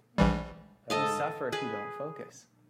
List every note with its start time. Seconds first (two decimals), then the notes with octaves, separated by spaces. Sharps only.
0.18 A#1 E3 G3
0.90 A4 D#5 F5
1.52 G#4 B4